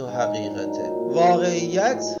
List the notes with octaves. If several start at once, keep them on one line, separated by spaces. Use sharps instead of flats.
G#2 E3 G#3 D#4
D#4
G#2 D#3 F#3 D4
D#4
A#2 F#3
A#2 G3
A2 F#3 E4
F#4
G#2 F3 G#3 F#4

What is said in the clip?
و حقیقته واقعیت